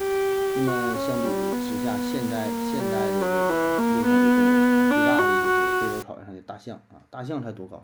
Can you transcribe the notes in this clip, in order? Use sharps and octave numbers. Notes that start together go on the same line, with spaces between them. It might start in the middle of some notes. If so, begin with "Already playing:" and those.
Already playing: G4
F#4
C#4
G3
B3
A#3
G3
F#3
E3
A#3
B3
D4
F#4
F#4